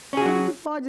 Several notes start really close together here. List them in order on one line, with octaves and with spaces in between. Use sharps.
C#4 G#4 F#4 F#3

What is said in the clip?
como que pode?